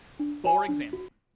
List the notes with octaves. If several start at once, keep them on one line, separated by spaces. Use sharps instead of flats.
D4
F#4 C#5 G#5
D4
F#4